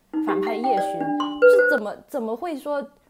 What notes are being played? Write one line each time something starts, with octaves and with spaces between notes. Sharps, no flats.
D#4
G4
F#5
G5
D5
D4
C6
B4
C5